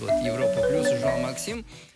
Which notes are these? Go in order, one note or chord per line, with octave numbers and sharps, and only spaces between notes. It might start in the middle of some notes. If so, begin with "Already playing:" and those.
B3 D4 E5
C#5
F#3 C#5
C#5
B4
B3 D4
C#5
E5
E3 D5